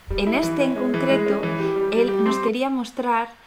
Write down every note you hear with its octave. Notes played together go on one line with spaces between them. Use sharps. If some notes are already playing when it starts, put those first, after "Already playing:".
G3
E4
E3
C#4
G#3
E3
G#3
C#4
E3
G4
G3
G3
G4
C4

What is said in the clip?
en este en concreto, él nos quería mostrar